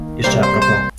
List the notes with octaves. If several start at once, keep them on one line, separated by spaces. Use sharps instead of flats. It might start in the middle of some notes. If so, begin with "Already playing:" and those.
Already playing: D#3 A#3
C3 G3 A#3 C5
C5
C5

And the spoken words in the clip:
Jeszcze a propos